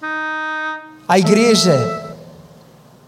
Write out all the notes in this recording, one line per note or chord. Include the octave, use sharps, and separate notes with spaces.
D#4
G#3 A#3 A4 E5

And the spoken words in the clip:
a igreja